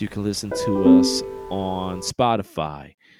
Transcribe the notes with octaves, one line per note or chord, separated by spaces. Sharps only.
B4
G4
C4 A4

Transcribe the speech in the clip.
You can listen to us on Spotify.